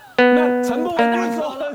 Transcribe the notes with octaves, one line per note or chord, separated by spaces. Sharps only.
B3
A#3